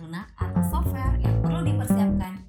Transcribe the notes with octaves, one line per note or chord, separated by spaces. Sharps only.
F#2
F3
C2
F#2
A#1
A1
E3
G#2
G3
D#1